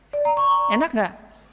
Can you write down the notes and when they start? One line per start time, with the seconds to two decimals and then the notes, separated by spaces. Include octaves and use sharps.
0.13 D5
0.25 A#5
0.37 C#6